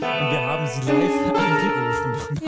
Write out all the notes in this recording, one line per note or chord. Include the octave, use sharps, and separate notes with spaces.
A3 B3
C#4 D4 G#4
A4 A#4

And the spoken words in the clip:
Und wir haben sie live angerufen und Mhm.